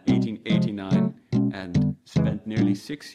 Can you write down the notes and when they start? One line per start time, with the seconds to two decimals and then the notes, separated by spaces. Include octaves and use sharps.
0.08 B2 G3 C4
0.50 C3 F3 G#3
0.91 C#3 F#3 A3
1.32 B2 G#3 C#4
1.74 F2 D3 G3 B3
2.16 F2 C#3 E3 G#3
2.57 A#2 G3 A#3 D4